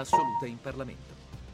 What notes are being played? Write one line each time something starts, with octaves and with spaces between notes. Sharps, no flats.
A#5